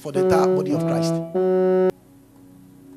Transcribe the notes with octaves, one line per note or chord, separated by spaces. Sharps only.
F#3
D3
E3
F#3